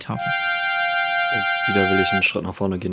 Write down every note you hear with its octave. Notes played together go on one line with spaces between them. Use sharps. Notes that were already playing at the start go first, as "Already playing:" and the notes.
F5 G5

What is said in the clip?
Tafel. Und wieder will ich einen Schritt nach vorne gehen